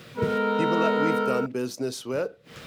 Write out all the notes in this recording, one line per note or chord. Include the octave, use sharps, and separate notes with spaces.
G#3 B3 A4 A#4